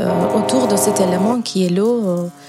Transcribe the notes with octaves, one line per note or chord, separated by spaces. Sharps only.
G#2 C3